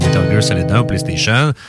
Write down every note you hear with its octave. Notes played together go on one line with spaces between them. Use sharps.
C3 D#3 G#4 A4 B4 D#5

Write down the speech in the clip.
Metal Gear Solid 1 au PlayStation.